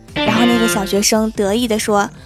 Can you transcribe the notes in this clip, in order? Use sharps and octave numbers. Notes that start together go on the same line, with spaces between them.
D4
B2
F3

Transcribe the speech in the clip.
然后那个小学生得意地说